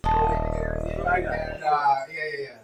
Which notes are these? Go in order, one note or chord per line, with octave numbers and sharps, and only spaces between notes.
D#1 D#5 A5